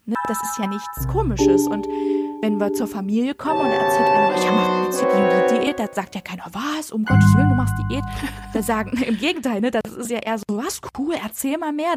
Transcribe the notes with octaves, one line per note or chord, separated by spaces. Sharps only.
G#5 B5 E6 G6 A6
A#1 C3
D4 G4 G#4 A5
G#1 C#2 B2 G4 C#5 A5
F#3 B3 D4 D#4 F#4 C5
C4 D#4 F#4 B4 C#5
G#1 G2 F#5 C6 F#6